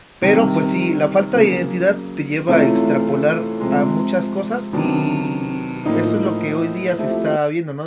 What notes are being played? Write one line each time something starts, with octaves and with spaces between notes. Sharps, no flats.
C3 D#3 G3
C#3 F#3 A#3
C3 E3 A3 C#4 F4
C3 F3 G#3
C3 D#3 F#3 B3 D4
A2 F3 A#3 D#4
F3 A3 C4 E4 G4